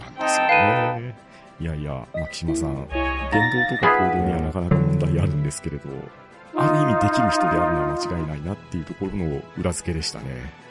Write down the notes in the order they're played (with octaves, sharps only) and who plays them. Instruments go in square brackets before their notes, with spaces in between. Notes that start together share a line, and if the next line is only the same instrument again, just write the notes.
[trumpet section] C4 D#4 [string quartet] G5 A5
[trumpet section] D#4 A4 B4 [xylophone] F5 D#7
[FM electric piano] D#5 B6
[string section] D#2 [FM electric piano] E4
[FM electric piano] C2 E4 [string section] C#5 D#5 G#5
[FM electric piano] D#4 F5 [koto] A#5 [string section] A6 A#6
[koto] B3 F4 G#4 [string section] B4 E5
[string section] D#2 G#2
[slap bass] D3 F#3
[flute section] D#4 F4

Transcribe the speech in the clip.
なんですよね。いやいや、牧島さん、言動とか行動にはなかなか問題あるんですけれど、ある意味できる人であるのは間違いないなっていうところの裏付けでしたね。